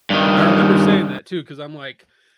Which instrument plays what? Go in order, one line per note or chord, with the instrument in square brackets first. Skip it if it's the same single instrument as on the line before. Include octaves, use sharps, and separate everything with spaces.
[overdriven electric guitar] G2 D#3